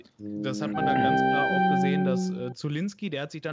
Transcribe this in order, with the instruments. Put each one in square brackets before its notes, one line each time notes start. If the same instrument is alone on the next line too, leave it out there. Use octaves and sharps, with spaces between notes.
[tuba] G#2
[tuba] C2 [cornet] G5
[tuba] F#3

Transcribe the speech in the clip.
das hat man da ganz klar auch gesehen, dass äh, Zulinski, der hat sich da